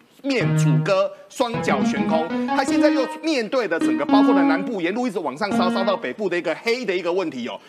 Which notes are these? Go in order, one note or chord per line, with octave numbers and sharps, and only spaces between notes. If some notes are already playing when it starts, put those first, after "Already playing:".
D#3
E3
G#3
A#3
G#3
A#3
B3
C#4
D#4
D#4
C#4
A#3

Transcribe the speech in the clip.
面楚歌，双脚悬空。他现在又面对的整个包括了南部沿路一直往上烧，烧到北部的一个黑的一个问题哦。